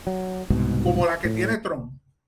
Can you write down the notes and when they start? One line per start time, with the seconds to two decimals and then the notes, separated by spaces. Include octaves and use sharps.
0.07 F#3
0.50 C2 G#2 B2
1.25 A2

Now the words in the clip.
como la que tiene Trump,